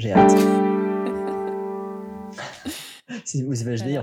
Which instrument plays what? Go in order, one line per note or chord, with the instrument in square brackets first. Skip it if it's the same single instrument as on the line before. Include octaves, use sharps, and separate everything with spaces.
[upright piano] G3 A3 D4 G4 G5